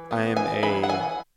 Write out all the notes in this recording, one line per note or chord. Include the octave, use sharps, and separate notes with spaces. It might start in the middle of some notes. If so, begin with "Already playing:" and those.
Already playing: E3
B3
E3 G#5
E3 B5
F#5
E3 G#5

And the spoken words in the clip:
I am a